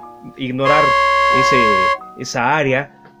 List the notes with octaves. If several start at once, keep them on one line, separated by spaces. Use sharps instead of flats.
C#5 C6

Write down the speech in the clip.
ignorar ese, esa área,